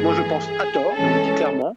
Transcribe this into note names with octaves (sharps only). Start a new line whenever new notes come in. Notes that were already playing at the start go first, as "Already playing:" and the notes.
Already playing: G2 E3 A3 G#4
G#4
A2 E3 G#3 C#4 A4